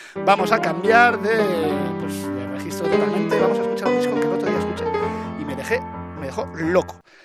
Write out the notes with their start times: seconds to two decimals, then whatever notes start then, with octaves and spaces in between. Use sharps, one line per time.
0.15 E3 G3 G4
0.27 A4
0.38 E3 G#3 G#4
0.57 F4
0.61 F#3 G3 F#4
0.84 G2 G3 G4
1.08 G3 A3 A4
1.31 E3
1.39 G#3 G#4
1.54 G2
1.63 F#4
1.70 G3 G4
1.77 E3
2.01 G2
2.23 G2
2.47 G2
2.70 G3
2.84 G4
2.92 G3 G#3 G#4
3.16 E3
3.31 B4
3.39 G3 A#3 A#4
3.63 G3
3.85 D3 B3 B4
4.08 D3
4.15 A#3 A#4
4.32 D3
4.46 G#3 G#4
4.55 F2
4.77 F2 A#4
4.86 A4
4.94 G#4
5.00 F2 A3 A4
5.24 F2
5.47 F2
5.70 F2
5.93 F2
6.17 F2
6.39 F2
6.62 F2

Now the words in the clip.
vamos a cambiar de, pues, de registro totalmente. Vamos a escuchar un disco que el otro día escuché y me dejé, me dejó loco.